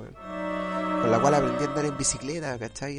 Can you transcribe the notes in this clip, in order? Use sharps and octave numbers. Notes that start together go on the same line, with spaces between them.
F#3 D#4 C#5 D5 E5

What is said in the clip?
weón, con la cual aprendí a andar en bicicleta, ¿cachai?